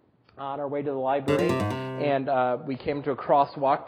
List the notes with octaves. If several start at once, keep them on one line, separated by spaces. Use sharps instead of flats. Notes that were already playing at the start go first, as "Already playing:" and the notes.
D3
F3
C3
G#2
C3